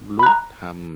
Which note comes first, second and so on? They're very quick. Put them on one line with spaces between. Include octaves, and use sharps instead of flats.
B5 F#6 A#5